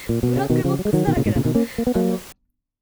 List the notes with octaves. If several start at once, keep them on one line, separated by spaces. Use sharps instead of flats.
A#2
B2
C#3
B2 D#3
C#3 F3
F#3
G#3
D#3 F#3
B2 D#3
A#2 C#3
G#2 B2
A#2 C#3
B2 D#3
A#3 C#4
A#3
B3
F#3 A#3